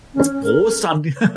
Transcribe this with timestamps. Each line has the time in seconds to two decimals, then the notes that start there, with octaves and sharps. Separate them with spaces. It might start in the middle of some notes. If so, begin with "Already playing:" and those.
0.14 C#4
0.43 A#4